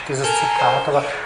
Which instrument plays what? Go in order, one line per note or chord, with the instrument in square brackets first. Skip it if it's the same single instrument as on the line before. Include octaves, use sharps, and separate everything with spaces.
[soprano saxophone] A4 [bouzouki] A#4 [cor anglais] G#5
[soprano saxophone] C5